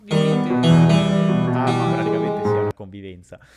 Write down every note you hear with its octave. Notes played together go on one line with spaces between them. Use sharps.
D#3 G3
B3
B2
E3
E2
E3 G3
G3
B2
B2
E3 G3
E3
G#3
G#3
G#2